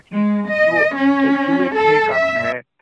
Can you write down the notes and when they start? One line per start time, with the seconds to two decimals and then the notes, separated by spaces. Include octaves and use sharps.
0.12 G#3
0.48 D#5
0.95 C#4
1.76 A4
2.14 E5